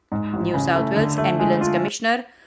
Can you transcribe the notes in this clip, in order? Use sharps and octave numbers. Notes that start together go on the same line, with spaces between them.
G#2
A1
C#3
A3
D3
A3
G#3
F4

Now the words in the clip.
New South Wales ambulance commissioner